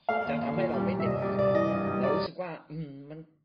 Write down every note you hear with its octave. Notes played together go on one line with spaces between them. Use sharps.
A3 F5
D#2
D#2
A#2
G3
G3
E5
C2 D#5
G3 D5
C2 D5
E3 D#5
G2
G3
F#3 D5